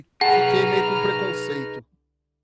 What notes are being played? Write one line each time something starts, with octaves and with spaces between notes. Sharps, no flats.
D#4 G#4 B4 F#5 A5 A#5 F6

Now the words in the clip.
Fiquei meio com preconceito.